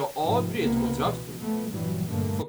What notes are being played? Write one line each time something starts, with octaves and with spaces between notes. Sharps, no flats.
G#2 C3 F3
C#2 C3 A#3 B3
B2 E3
F3 A3 B3
G2 A#2 E3 F#3 G3
G2 D3 A3 A#3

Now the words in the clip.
å avbryte kontrakten. Får